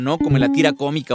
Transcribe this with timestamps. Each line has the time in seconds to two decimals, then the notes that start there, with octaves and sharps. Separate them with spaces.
0.20 D4
0.31 C#3
0.41 C#4